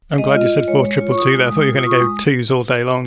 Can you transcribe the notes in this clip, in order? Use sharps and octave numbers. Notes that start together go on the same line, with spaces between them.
G#3 D#5
F4
F4
G#3 C#5
G#3
C#5
F4
C#6
F4 D#6
G#3
G#3
F4
D#6
F4 C#6
G#3 D#6